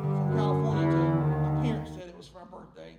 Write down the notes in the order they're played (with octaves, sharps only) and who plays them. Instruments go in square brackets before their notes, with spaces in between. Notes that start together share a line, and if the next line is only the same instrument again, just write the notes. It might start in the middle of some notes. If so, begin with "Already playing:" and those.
Already playing: [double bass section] G2 G3 [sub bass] D3
[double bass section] F#2 F#3
E2 E3
D#2 D#3